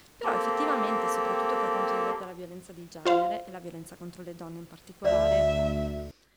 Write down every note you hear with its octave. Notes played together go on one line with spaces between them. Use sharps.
A#3 C4 G4 A4
F4 C5 F5
D2 D5 E5